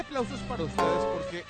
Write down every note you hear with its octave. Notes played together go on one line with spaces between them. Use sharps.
C#2 B2 G3
C#3 F4 A4 C#5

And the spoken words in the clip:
aplauso es para ustedes porque